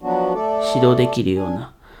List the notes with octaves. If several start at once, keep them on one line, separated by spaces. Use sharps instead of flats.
F3 F#3 B3 D4 F#4
A3 A4 D5
D4 G#5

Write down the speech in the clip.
指導できるような